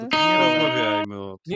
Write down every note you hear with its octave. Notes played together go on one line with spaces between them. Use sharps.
D#4